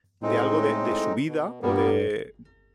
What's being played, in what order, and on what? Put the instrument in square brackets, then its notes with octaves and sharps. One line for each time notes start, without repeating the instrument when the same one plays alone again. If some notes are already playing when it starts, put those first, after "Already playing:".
[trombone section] A2 [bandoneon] G#3 C4 D#4
[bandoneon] B2
[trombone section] G2 [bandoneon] G3 A#3 B3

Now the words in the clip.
de algo de, de su vida o de